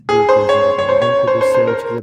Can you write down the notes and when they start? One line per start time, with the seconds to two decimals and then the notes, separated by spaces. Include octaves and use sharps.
0.09 G#4
0.29 C5
0.49 C#5
0.79 C#5
0.89 C5
1.02 C#5
1.27 C5
1.41 C5
1.54 C5
1.67 A#4